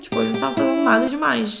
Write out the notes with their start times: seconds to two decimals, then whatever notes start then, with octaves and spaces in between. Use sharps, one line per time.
0.12 G4
0.34 G4
0.57 E4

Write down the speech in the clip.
Tipo, eles não estavam fazendo nada demais.